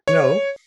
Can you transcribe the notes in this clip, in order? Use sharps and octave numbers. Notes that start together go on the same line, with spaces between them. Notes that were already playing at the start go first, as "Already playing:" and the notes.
C#5